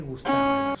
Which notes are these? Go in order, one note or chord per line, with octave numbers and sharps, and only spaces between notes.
C#4